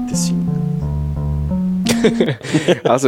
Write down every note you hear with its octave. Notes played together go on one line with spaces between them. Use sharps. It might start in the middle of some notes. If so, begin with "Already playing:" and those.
Already playing: B3
F3
D3
D2
D2
F#3
A#3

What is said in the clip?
Tessin. Äh. Also,